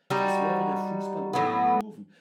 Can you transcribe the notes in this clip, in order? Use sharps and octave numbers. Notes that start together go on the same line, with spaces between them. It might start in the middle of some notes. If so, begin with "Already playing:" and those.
G3 D#4 F#4
A2 F#3 B3